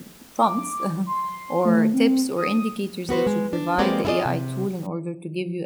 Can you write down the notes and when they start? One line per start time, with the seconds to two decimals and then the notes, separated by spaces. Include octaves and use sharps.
0.41 D6
1.07 C6
1.65 A3
1.93 C4
2.37 D#6
3.09 B3 F#4 B4 C5
3.27 G#3
3.53 D4
3.78 G#3 A#3 C4 G4 B4 D5
4.05 E4 F4 G#4 D5 D#5
4.25 C3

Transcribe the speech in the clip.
prompts or tips or indicators that you provide the AI tool in order to give you